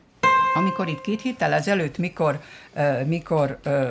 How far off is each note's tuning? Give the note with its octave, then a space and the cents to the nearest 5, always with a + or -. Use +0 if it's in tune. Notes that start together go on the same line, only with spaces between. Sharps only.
C5 +10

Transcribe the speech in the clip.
Amikor itt két héttel ezelőtt, mikor, mikor